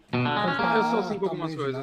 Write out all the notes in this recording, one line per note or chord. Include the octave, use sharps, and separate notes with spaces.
B2
D3
G#3
C#4
A#3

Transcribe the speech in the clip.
comparar Eu sou assim com algumas coisas.